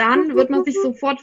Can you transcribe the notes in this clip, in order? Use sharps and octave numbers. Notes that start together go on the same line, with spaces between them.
F#4
F#4
F#4
G4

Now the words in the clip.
dann wird man sich sofort